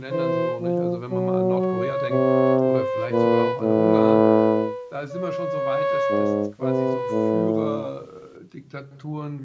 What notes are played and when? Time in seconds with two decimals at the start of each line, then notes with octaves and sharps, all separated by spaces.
0.11 E3 C5
0.61 F3
1.11 F#3
1.61 C#5
2.11 C3 C#5
2.61 C5
3.11 A#2 B4
3.61 A2 B4
5.12 C#5
6.11 G#2
6.61 C3 B4
7.12 A2